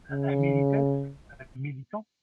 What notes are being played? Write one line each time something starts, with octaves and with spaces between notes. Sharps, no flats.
C#3